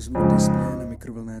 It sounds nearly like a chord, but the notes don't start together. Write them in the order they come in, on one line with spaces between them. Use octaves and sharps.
F2 C#3 G#2